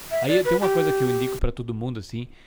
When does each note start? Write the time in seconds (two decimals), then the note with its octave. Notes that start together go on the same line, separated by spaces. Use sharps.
0.11 E5
0.28 D5
0.45 B4
0.62 G4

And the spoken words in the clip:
Aí tem uma coisa que eu indico para todo mundo, assim,